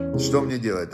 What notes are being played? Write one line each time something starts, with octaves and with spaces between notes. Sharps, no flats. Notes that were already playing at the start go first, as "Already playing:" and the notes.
Already playing: E2 C#4
C3 E3 G#3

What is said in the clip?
что мне делать?